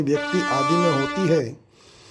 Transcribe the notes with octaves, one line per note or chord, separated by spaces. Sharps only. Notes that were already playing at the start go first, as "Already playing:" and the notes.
D4